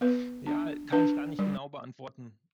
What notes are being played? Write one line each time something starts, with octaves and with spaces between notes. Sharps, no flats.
B3 B4
D4
D4 B4
G3